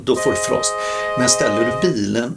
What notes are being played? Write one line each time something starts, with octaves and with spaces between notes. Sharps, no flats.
G#4 C5 D#5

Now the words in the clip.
då får du frost. Men ställer du bilen